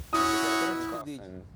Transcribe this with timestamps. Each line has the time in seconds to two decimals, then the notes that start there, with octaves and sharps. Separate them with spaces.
0.13 C#4 E4 F#4 D#6